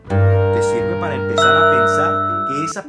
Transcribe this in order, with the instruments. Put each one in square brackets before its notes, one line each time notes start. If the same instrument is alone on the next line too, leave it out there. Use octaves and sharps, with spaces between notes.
[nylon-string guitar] G2 [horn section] A#4
[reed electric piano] E5 F#6 [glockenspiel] E6